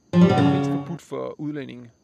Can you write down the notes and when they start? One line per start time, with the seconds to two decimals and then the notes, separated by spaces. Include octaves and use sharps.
0.13 F3
0.21 G3
0.29 B2
0.38 C#3